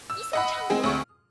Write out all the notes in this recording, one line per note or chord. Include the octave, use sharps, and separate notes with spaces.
E6
D#5 F#5 B5
G#3 C4 G#4
D2 C#6